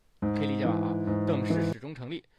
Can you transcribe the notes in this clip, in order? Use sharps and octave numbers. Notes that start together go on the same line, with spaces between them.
G#2
E3
G#2
E3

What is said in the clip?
可以理解吧？啊，等式始终成立，